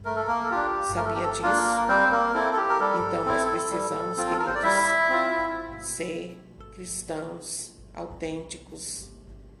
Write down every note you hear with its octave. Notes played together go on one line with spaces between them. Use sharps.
A3 A#4
A4
A#3 A#4
A4
D4 F4 G4
A3 A#4
A4
G4
A4
A#3 D4 F4 A#4
A#4
G3 C4 C5
A#3 A#4
C4 E4 A4
A4
G4
A#4
G3 A4
C4 E4
G3
C4 F4
A4
A#4
C5
D5
G3 E4 E5
C4 F4